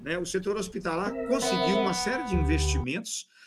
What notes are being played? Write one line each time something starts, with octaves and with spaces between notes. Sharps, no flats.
C4 A#4 E5
B3
D2 G4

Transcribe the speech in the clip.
Né? O setor hospitalar conseguiu uma série de investimentos